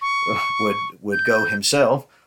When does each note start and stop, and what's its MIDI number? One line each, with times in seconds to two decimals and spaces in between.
0.02 0.89 85
1.12 1.56 91